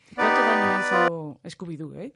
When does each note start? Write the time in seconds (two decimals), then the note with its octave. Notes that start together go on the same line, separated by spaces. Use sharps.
0.17 B3 D#4 G4 B4 D5
0.91 B3 F4